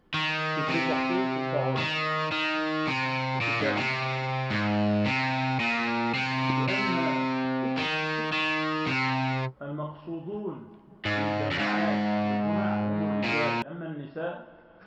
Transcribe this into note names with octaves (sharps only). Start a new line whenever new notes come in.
D#3
C3
D#3
D#3
C3
A#2
G#2
C3
G#2
C3
A#2
C3
C3
D#3
D#3
C3
G#2
F2
G#2
A#2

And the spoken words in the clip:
que peut porter cette parole et ce terme. لأن المقصودون بالجماعات والجمع هم الرجال أما النساء